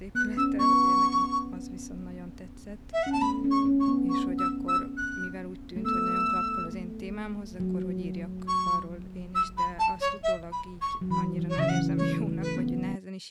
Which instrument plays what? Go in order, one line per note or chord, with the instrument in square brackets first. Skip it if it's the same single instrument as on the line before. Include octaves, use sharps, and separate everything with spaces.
[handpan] B3 [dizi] F#6
[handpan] C#4 [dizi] E6
[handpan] B3 [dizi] C#6
[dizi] E5
[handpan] C#4 [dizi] F#5
[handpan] B3 [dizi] A5
[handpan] A3 [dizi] B5
[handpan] C#4
[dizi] C#6
[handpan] C#4
[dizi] C#6
[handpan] B3
[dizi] C#6
E6
E6
F#6
[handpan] A3
[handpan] B3 [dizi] E6
[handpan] A3
F#3
[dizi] C#6
E6
B5
A5
C#5
E5
B5
C#6
[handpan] F#3
[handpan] E3 [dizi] B5
[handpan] E3
[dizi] C#5
[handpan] C#3 [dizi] E5
[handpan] E3 [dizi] F#5
[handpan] E3 [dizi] C#5
[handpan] A3
[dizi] B4
[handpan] B3